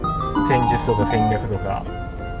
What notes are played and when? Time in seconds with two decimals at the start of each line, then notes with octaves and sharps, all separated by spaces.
0.04 D#3 D#6
0.20 D6
0.35 A#3 D4 B5
0.52 G#5
0.62 A#5
0.67 D#3 G#5
0.89 A#5
0.99 A#3 D4
1.10 F#5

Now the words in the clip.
戦術とか戦略とか